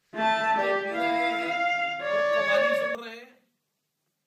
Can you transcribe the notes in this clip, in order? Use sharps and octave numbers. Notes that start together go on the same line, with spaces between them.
A3 A5
G4 D5
E4 F5
F5
C#5 D5